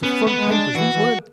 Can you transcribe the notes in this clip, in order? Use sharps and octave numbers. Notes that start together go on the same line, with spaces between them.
B3 C#4
B3
G#3
D4
E3 F#4
E3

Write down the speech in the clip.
the front papers. These weren't